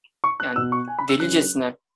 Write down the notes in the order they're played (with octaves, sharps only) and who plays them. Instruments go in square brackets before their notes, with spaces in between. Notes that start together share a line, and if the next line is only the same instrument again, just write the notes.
[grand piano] C#6
F#6
B2 B3 E6
C#6
G#5
B5
E6
C#3 F#3 C#4 F#6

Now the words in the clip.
yani delicesine